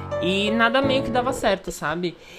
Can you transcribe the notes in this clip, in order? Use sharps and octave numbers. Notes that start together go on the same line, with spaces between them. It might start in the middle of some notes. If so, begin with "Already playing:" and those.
Already playing: F#1 F#2
D5
C#5
C#5
B1 A2 E3 A3 C#5
C#5
B4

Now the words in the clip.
E nada meio que dava certo, sabe?